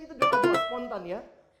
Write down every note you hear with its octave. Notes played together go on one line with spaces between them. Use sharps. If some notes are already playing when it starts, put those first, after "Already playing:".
D5
B4
F4
E5